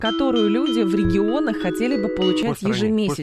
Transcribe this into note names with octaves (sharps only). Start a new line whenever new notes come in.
E4
E4
E4
G#4
D#4
F#4
B4
D#4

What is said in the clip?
которую люди в регионах хотели бы получать по стране, ежемесячно.